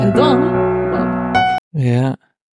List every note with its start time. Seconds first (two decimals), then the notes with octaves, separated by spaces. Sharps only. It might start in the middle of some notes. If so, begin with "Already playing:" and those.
Already playing: B1 E5
0.15 B2 F#3
0.54 B1
0.94 B2 F#3
1.35 F#5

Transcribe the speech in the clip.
En dan, bam, Ja.